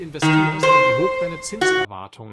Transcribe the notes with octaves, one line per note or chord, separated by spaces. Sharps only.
D#3
C5
F#4